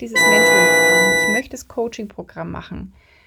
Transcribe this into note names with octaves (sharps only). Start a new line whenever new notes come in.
A#1 E3 B4 B6